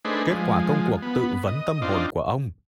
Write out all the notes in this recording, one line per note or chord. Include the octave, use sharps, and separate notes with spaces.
A3 D4 D#4 G#4 B4 C5
F3 G#3
B3
D#5
C4 D4 D#4 F4